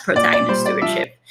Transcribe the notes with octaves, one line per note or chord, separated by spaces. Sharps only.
A#2 D5
D5
G3 C5
D5
F3 E5